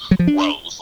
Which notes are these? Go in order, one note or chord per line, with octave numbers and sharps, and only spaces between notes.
F#3
F3
D4